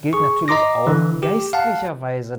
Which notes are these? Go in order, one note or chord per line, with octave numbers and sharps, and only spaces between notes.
G#4 C#6
D#5 A#5 C6 D6 A#6
D3 E3
G4
F5 F#5 A5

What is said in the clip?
gilt natürlich auch geistlicherweise,